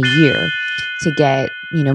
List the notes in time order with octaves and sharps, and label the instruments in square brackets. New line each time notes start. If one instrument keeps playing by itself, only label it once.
[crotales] F#6 A6 C7 D#7 F#7 G7